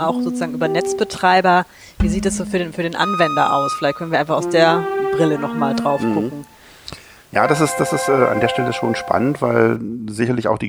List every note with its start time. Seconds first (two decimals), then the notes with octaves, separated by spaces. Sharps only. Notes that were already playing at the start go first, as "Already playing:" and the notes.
0.09 B3
0.65 G4
2.00 G#3
3.02 D#6
4.37 F3
4.70 G4
5.35 A#3
5.90 A5
7.34 C5 F5 G5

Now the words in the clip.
auch sozusagen über Netzbetreiber. Wie sieht es so für den, für den Anwender aus? Vielleicht können wir einfach aus der Brille nochmal drauf mhm. gucken. Ja, das ist, das ist äh, an der Stelle schon spannend, weil sicherlich auch die